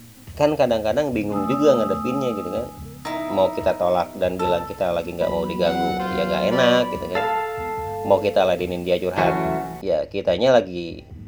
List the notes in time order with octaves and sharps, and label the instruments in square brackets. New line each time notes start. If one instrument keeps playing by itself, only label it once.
[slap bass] A3 D4 [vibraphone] G#5 D#6 E6
[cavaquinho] D#4 E4
A4
[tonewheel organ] F#3 A#3 [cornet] B5
[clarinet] C4 [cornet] F#5
[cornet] F4 [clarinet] C5
[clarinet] D5 [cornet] B5
[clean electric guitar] A4 F5 A5
E3 F#3 A3 C#4 F#4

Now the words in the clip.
kan kadang-kadang bingung juga ngadepinnya gitu kan. Mau kita tolak dan bilang kita lagi nggak mau diganggu ya nggak enak gitu kan. Mau kita ladenin dia curhat ya kitanya lagi